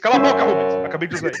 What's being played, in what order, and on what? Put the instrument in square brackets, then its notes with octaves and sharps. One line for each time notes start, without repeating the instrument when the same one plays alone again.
[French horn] F#2 [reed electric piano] C#4 C5 E5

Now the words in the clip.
Cala a boca, Rubens! Acabei de usar isso.